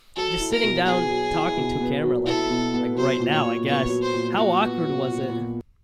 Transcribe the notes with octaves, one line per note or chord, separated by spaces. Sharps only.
F#3 A4
E4
A#4
B2
B3 G#4
F#3
E4
B2
B3
F#3
E4 A4
B2
B3
F#3 C5
A#2
C#5
A#2
B3 C#5
F#3
C5
A#2
A#2 F#4
B3
F#3
A#2
A#2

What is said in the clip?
just sitting down talking to a camera, like like right now, I guess. How awkward was it